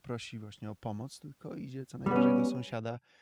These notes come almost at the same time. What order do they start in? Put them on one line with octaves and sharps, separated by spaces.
G3 B3 C#4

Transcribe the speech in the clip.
prosi właśnie o pomoc, tylko idzie co najwyżej do sąsiada